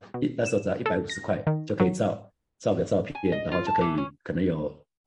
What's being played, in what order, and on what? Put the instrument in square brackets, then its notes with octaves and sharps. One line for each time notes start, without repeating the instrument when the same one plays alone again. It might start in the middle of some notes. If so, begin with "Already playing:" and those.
[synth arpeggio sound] B2
E7
A4
A#6
D#3
F#3
[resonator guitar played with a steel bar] G#5
D#5
F4
A5
E3
C#4